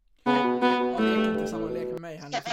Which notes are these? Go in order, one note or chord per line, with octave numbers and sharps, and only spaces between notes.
C#3 B3
B2
B2 B3
B2
A2 A3
G2
G2
A2
B2